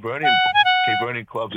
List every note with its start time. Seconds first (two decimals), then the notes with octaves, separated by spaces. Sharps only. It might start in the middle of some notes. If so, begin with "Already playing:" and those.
0.23 F#5
0.54 G#5
0.65 F#5